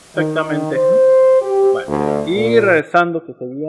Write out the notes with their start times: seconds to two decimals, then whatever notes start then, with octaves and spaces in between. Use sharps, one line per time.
0.16 D#3
0.73 C5
1.42 G4
1.88 D2
2.35 A#2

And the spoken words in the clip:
Exactamente. Bueno, y regresando, que sería.